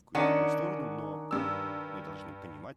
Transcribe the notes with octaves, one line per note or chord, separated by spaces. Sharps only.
D#3 C#4 D4 F#5
G2 E6